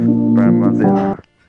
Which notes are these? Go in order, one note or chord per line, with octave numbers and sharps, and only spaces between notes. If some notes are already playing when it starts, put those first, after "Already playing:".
Already playing: A#2 F3
D4
A#2
F3
D4
G3